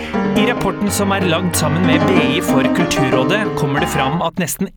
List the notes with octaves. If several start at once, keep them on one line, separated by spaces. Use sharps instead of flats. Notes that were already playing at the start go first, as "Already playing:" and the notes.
Already playing: D#2
G3 A#3
D3
G#3 C4
D#3
G1
D#3
G1
C3 C4
D4
G#3 C4
F2 A#3 D4
C3 C4 D#4
C4 D#4
F2 D4 F4
D#4 G4
D3 C4 D#4
D3
D2